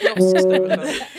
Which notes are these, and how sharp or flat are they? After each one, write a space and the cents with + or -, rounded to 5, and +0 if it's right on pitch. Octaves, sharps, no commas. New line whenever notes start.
F#3 +15